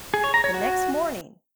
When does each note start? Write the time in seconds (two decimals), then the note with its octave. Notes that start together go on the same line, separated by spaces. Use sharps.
0.14 G#4
0.24 C#5
0.34 A#5
0.44 C#5
0.54 F#4